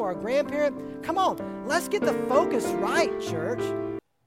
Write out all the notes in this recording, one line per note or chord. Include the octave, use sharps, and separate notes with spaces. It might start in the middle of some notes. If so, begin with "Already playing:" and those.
Already playing: D3 E4
G3
C4
D3
E4
G3
C4
D3 A#3 A#4
E4 G4
G3 F4
A3 G4
A2 F4
E4 G4